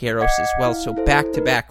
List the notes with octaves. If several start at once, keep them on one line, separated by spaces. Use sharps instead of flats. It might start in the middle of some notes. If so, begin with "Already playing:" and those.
D#5 F#5 D6 G#6 B6 C#7
E4 F5
E4 A4 C5
D#4 A#4 B4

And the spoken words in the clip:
Garros as well. So back to back